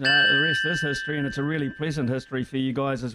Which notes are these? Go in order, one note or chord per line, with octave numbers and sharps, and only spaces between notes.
G6 A6 E7 F#7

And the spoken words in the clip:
Uh, the rest is history, and it's a really pleasant history for you guys as